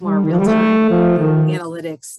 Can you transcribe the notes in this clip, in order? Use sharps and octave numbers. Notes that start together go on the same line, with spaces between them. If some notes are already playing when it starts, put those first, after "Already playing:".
G3
D#3
F3
G3
A3
F3
D#3